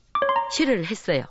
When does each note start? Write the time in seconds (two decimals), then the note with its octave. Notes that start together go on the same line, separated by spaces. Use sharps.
0.15 D6
0.22 C#5
0.29 C6
0.36 A#5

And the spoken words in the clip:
실을 했어요.